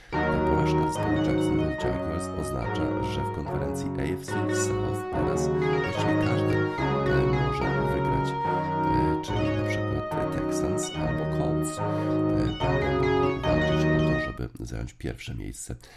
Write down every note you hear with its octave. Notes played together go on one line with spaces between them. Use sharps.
D#2 D#3 F#3 A#4
G#2 D#3 F#3 D#5
F#5
F#5
D#5
F#2 F#3
G#2 F#3 A#4
F#2 C#3 F#3
G#2 F#3 F#4
F#4
D#2 C#3 F#3
G#4
A#4
C#5
G#2 D#3 F#3 D#5
C#5
A#4
C#2 C#3 F#3 G#4
F#4
G#4
C#2 C#3 F#3 A#4
F#2 D#3 F#3
G#2 F#3 F#5
D#5
C#5
D#5
F#2 D#3 F#3
F#5
D#2 D#3 F#3 D#5
G#2 D#3 F#3
F#5
F#2 C#3 F#3 D#5
G#4
G#4
C#5
D#2 D#3 F#3 D#5
F#5
D#5
D#5